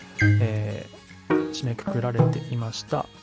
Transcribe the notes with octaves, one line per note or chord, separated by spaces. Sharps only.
G#2 G6 B6 C7
E3 D#4 F#4 A#4
G3
B2 D#3 E3